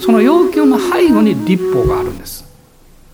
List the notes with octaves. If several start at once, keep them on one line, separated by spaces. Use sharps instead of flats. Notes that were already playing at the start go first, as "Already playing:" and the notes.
F#4
G#4
F#4
F4
D#4
C#4
D#4
F#4